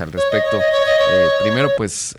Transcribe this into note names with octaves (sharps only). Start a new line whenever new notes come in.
C#5
D#5
C#5
D#5
C#5
D#5
C#5
C#5